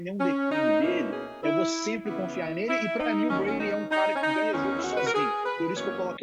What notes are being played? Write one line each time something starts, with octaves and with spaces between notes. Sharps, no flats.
C#4
D#4
B2 A#3 C#4 E4
G#4
E4
C#3 E3 B3 E4
E4
E4
D#4
D#2 D#3 F#3 C#4
C#4
D#4
D#4
C#4
D#4
E2 D#3 G#3 C#4
E4
F#4
B4
A#4
G#4
B4
E2 B2 F#3 A#3 C#4 C#5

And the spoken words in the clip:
nenhum declínio dele, eu vou sempre confiar nele. E para mim, o Brady é um cara que ganha jogo sozinho. Por isso que eu coloco